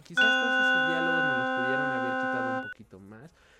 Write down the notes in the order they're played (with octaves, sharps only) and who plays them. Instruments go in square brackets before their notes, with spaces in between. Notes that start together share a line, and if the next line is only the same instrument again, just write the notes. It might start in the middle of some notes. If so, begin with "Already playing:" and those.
[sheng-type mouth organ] C4 [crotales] F#6 F7